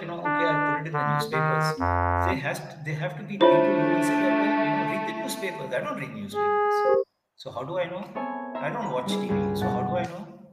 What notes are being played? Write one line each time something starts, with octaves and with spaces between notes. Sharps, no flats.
D4
D3
D#3
F2
A3 D4 E4 F4 C5 C#5
G#4
G4 A#4 C5
B3 C4 A4 C#5 E5 G#5
E5 A#5 C6 F6
F5 A#5 B5
G3 A#3 D4 E4 G#4
C#2 G2 G3 G#4
F#1 B2 F#5 A6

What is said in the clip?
you know okay i put it in the newspapers they has to, they have to be people who will say that well you know read the newspapers i don't read newspapers so how do i know i don't watch tv so how do i know